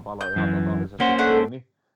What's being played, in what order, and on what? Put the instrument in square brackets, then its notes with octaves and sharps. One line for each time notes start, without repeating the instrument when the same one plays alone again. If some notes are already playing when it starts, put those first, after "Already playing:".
[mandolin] G6
[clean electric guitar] F#2 E3
[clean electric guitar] A#3 C#4 C5 [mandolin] F#4
[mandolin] A3 D4 F#5